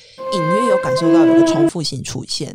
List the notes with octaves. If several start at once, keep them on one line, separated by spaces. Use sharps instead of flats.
C5
E4